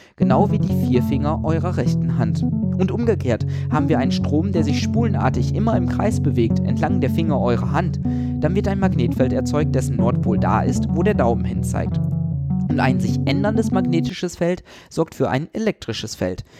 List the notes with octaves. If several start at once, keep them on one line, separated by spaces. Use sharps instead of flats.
F#3
F#2 C#3 A3
F#3
E3
E3
F#2 C#3 F#3
B3
A3
E2 B2
F#2 C#3
E2 B2 E3
F#2 C#3
B3
A3
F#2 C#3 F#3
F#2 C#3
F#2 C#3
B3
F#2 C#3 C#4
B3
F#3
F#2 C#3
F#2 C#3 A3
B3
A3
F#2 C#3
E2 C#3
E2 B2 B3
F#2 C#3
F#2 C#3 F#3
A3
F#2 C#3 B3
A3
E2 B2 F#3
E2 C#3
E2 C#3 B3
E2 C#3
E2 B2 F#3
E3
C#4
A3
E2 B2 B3
E2 C#3
F#2 C#3 F#3
E3
F#3
E2 B2
B3
E2 C#3 A3
F#3
F#3
E2 B2 F#3
E2 B2
F#3
F#2 C#3 E3
E3
E2 C#3
F#3
F#2 C#3 B3
F#3
F#2 C#3 B3
C#4
F#2 C#3 C#4
B3
A3
B3
C#3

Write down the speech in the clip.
genau wie die vier Finger eurer rechten Hand. Und umgekehrt haben wir einen Strom, der sich spulenartig immer im Kreis bewegt, entlang der Finger eurer Hand, dann wird ein Magnetfeld erzeugt, dessen Nordpol da ist, wo der Daumen hin zeigt. Und ein sich änderndes magnetisches Feld sorgt für ein elektrisches Feld.